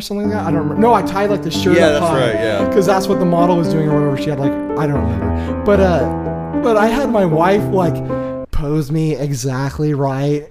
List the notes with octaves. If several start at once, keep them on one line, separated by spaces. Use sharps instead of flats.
G2
D3
D4
D4
D3
G2
E4
E4
E4
C4
G3
C4
D4
G3
D4
D4
D4
A4
E2
E2
C4
E2
E3
E3
D4
A3
A3
E3
C3
C3
C4